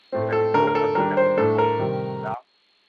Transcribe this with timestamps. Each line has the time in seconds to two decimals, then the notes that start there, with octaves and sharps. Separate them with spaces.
0.12 A2 A3 C4
0.32 A4
0.54 D3 A3 D4 A#4
0.67 A#4
0.75 A4
0.95 D#3 G3 D4 A#4
1.17 C5
1.37 A2 A3 D4 A4
1.58 A#4
1.79 C3 D#3 G3